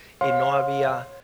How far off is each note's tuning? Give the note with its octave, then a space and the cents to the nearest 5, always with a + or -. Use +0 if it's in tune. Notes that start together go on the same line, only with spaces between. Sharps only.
C#5 -25 F5 +30 C6 +0